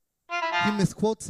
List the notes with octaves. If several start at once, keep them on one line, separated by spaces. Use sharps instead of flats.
F4
E4
F3 F4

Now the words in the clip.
he misquotes